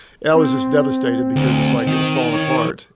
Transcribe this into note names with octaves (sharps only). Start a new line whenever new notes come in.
C4
D2
D#3
C#5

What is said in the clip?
I was just devastated because it's like it was falling apart.